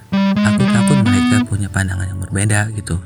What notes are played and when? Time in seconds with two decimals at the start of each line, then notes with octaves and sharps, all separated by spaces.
0.13 G3
0.36 G#3
0.59 G3
0.68 G#3
0.76 G3
1.06 B3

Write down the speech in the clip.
aku takut mereka punya pandangan yang berbeda gitu.